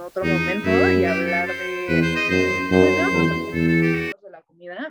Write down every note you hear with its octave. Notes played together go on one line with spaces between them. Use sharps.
E2 D#4
F#2 E4
G4
A4
C5
E2 B4
C5
D#5
F#2 C5
F#2 C5
E2
E2 A4
A4
G4
F#4